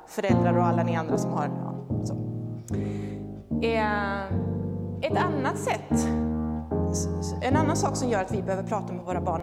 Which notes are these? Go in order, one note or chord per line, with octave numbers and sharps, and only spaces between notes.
A#1 A#2 F3 C4 F4
C3 F3 G#3 D#4 G#4
A#1 G#2 D#3
G#1 G#2 D#3 G3 C4
D#2 D#3 A#3 D4
G1 G2 D3 F3 A#3
G2 D3 G#3 D#4 G4
D#2 D#3 A#3
F2 D#3 G#3
G#1 G#2 D#3 G3 C4
A#1 A#2 F3
F2 D3 F3 G#3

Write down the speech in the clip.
föräldrar och alla ni andra som har... Ja, så. Eh, ett annat sätt en annan sak som gör att vi behöver prata med våra barn